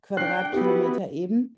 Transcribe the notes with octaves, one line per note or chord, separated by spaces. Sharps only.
D4 G5 F#6 C7
B3 E4 F#4 G4